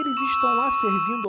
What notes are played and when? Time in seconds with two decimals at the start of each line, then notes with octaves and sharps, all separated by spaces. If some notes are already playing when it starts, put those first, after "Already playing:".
Already playing: E6
0.17 C#6 E7
0.41 C#6
0.64 C#6
0.87 C#6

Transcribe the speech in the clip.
eles estão lá servindo